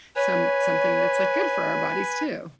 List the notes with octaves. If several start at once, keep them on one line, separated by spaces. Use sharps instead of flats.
B4 C#5 G#5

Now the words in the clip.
some something that's like good for our bodies too.